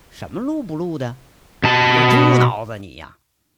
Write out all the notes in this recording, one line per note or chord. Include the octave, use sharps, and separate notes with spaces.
B2 A5